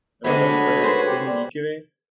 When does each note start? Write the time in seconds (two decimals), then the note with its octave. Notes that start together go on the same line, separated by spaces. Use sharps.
0.24 D3 G#3 A3 C4 F#4 C#5 B5
0.45 F#3
0.82 B3 G#4 C5
1.07 G4
1.26 G3